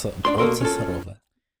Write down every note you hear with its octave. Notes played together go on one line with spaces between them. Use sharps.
D4 D5 C6
B2 A#3 A4 A#4 C6
C#4 F4 A4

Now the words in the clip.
procesorowe.